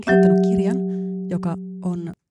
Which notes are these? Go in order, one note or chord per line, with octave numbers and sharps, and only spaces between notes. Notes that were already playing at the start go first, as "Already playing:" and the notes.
F#3 G4 E5